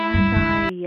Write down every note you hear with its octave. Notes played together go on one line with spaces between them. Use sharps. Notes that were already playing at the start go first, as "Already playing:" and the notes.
Already playing: E4
G2
D3